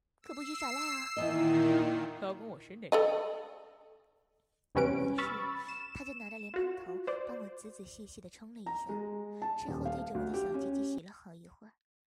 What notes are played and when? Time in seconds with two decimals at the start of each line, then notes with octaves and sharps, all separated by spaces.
0.22 E6 C7
1.17 E2 G2 A#2 D#3 D#5
2.92 A4 D5 D#5
4.75 E2 C3 G3 C#4 B4 D7
5.18 B5 C#6 E6 F6 A6
5.68 E7
6.54 F4 F#4
7.07 C5 D5
8.66 A#5
8.89 G#3
9.42 A5
9.68 D#1
9.85 F5
10.15 D2
10.34 G4
10.54 C#4